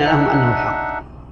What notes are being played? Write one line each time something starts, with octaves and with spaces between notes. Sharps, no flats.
D4 D#4 E5 F#5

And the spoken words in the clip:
لهم أنه الحق